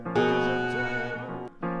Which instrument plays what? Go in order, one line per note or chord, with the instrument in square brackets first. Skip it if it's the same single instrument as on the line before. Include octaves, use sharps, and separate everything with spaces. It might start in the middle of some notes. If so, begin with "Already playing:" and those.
[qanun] B2 [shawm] F#4 [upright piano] G#4 A#4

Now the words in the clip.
que je t'aime,